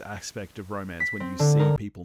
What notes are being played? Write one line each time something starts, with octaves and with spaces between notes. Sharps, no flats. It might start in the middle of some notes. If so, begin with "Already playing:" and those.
B6
C4
D3
A#4